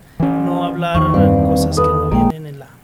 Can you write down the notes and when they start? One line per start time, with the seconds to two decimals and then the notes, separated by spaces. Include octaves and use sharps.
0.20 E3 C#4
0.95 E2 D#3 C#6
1.14 G2 C4 B4 D5 F5
1.77 A4 B4 D#6
2.12 A#1 G#3 A#3 G5